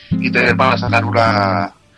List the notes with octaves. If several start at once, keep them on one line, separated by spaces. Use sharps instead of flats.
G#2 F3 G#3 C4
G#2 F3 G#3 C4
G#2 G3 B3 D4
G#2 G3 B3 D4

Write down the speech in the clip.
y tener para sacar una,